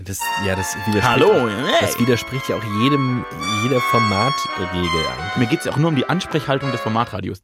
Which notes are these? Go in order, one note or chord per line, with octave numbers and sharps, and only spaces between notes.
A3 C#4 F4 A#5
A#3 C#4 F4 A5
G3 A#3 D4 F4
A3 C4 F4
C4 F4 C6
A3 C#4 E4 C#6
A#3 C#4 E4 C6
A3 C4 E4 C#6
B3 D4 G4
G#3 C#4 F#4 D6
B3 E4 G4 C#6
C4 F4
G3 C4 D#4 F#4
C4 D#4 G4 C6
G#3 C4 D#4 F#4 F#5
A3 D4 F#4
C4 E4 G4
G#3 C#4 E4
G#3 C4 F4 C#5